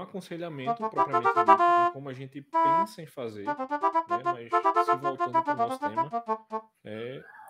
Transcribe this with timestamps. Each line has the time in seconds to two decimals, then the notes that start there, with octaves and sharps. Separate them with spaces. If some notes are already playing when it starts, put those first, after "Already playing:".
0.66 A#3
0.82 A3
0.97 E4 G4
1.13 F4 A4
1.24 G4 A#4
1.36 F4 A4
1.48 E4 G4
1.59 F4
2.54 E4
3.47 D4
3.58 C4
3.70 D4
3.82 E4 G4
3.94 E4
4.10 F4
4.25 F4
4.52 F4 A4
4.64 E4 G4
4.75 F4 A4
4.87 F4 A4
5.04 F4
5.19 F4
5.34 E4
5.47 D4
5.58 A#3
5.69 C4
5.82 D4
5.96 E4
6.12 A#3
6.28 A3
6.52 A3